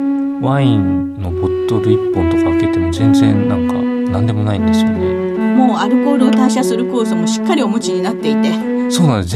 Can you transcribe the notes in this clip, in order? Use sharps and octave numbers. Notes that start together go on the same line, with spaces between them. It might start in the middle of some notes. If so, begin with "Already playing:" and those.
Already playing: C#4
C#4
F#4
E4
C#4
B3
A3
F#3
A3
B3
A3
F#3
A3
F#3
A3
B3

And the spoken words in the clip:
ワインのボトル1本とか開けても全然なんか何でもないんですよね。もうアルコールを代謝する酵素もしっかりお持ちになっていて。そうなんです。